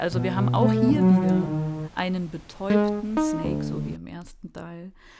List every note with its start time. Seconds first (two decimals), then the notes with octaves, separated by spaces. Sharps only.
0.13 B2
0.63 A3
0.95 F#3
1.50 D#3
2.70 G#3
3.17 D#4
3.44 D2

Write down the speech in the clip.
Also wir haben auch hier wieder einen betäubten Snake, so wie im ersten Teil.